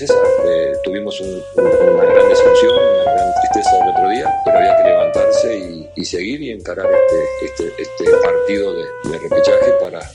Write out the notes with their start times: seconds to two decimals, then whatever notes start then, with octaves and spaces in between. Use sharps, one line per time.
0.09 B4
0.24 C5
0.38 C#5
1.58 B4
1.65 C5
1.72 B4
1.80 C5
1.87 B4
1.95 C5
2.02 B4
2.09 C5
2.16 B4
2.24 C5
2.31 B4
2.39 C5
2.45 B4
2.76 C#5
3.06 F5
3.36 F#5
3.51 G5
3.66 F#5
3.81 G5
3.95 F#5
4.25 G5
4.47 E5
4.55 F5
4.70 E5
4.85 D#5
5.00 D5
5.15 C#5
5.35 D5
6.84 C#5
6.93 C5
8.06 A#4
8.13 B4
9.31 C#5
9.47 C5
9.62 C#5